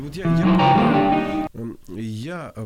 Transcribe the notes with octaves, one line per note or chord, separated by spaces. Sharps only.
E3
F#3 D#4 E4 C5
C#3 B4 C#5 G5 A#5
D#3 G3 A3 A#3 F4
D4 G4
D#4